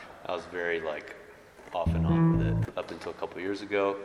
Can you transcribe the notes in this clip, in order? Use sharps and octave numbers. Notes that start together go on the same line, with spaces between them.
E2
E3
A1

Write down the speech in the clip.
I was very like off and on with it up until a couple years ago.